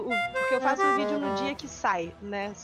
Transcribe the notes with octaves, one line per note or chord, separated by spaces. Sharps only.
F5
C5
C4
G4
G#3
G3